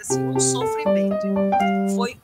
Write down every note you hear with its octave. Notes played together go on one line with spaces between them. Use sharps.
C3 G4
G4
A4
G3 D5
D#5
G3
D5
G5
G3 F5